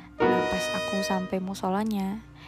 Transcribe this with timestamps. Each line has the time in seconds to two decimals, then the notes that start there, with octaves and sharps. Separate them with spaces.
0.20 B3 F#4 A#4 D#5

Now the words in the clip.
Nah pas aku sampai musolanya